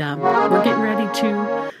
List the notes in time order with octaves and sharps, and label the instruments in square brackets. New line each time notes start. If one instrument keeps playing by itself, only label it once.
[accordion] C#3
F#3 A#3 F#4
A#4
C#3 G#3 G#4
G#3 A#3 G#4
C#3 C#4 C#5
A#3
C#3
A#3
C#3
A#3
D#3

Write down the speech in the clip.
um, we're getting ready to